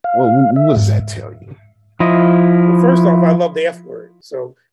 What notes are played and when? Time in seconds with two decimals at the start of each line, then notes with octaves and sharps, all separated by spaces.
0.04 F5
0.56 E5
0.77 G#2
2.00 F3 E4 D#5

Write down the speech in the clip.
Well, what does that tell you? Well, first off, I love the F word. So,